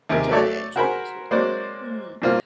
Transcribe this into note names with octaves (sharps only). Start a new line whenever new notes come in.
D#2 C3 G#4 A#4
F#3 A3 A4 D5 C#6
F#4 G#4 A#4 C5 B5
F#3 G#3 A#3 C4 C5 D5
G2 A#2 A#3 C4 F4